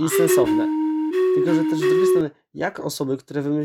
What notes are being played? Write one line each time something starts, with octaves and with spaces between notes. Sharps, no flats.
G4
F#4
D#4
F#4
D#4
F#4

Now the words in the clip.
I sensowne. Tylko, że też z drugiej strony, jak osoby, które